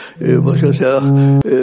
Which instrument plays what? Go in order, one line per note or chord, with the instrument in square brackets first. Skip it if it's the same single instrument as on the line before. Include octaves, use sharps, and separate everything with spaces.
[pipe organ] C3 E3
C#3 C#4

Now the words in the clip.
vad ska jag säga,